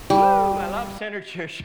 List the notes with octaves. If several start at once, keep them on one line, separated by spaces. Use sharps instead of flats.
G3